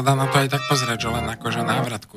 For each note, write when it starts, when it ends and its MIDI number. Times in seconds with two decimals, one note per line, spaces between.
0.14 0.41 61
0.14 0.41 67
0.14 0.41 68
0.14 0.41 70
0.14 0.41 72
0.14 0.41 73
0.51 0.90 75
0.51 0.90 86
0.51 0.90 88
0.94 1.25 39
0.94 1.25 50
0.94 1.25 55
0.94 1.25 77
1.37 1.84 51
1.37 1.84 53
1.37 1.84 58
1.37 1.84 61